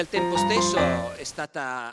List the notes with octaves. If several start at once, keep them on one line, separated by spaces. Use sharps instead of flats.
F3 A#5
G2 A#5
F3 C6
F2 D5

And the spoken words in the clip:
al tempo stesso è stata